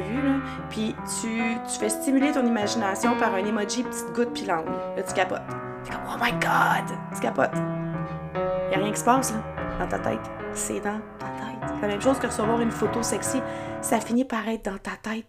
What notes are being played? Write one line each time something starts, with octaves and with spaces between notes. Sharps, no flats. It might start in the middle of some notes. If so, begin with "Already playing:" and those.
Already playing: D#2
C4
D#2
G3
B3
E4
B3
A2
A#3
A#3
A#3
D3
F#3
C2
B2
C2
E3
G3
G3
E3
D#2
F#3
D#3
D#2
A#1
A2
G#3
G#3
C3
D2
E1
D2
A2
A2
A2